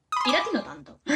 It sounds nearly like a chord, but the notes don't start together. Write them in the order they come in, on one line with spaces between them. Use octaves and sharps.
D#6 B5 C6 G#5 D6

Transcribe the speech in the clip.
Irati no tanto.